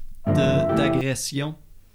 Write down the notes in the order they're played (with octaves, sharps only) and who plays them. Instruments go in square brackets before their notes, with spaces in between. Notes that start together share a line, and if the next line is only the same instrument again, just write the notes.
[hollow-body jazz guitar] G2 D3 F3 A#3 [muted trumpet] E5
[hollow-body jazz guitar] E2 E3 A3 E4 G4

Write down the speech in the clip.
de- d'agression